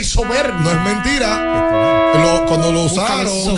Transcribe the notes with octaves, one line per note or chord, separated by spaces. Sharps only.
B3
B3 E4
C#5
D#5